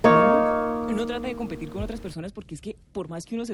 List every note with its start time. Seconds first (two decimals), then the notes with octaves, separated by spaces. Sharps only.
0.04 A#3 D#4 F4 C#5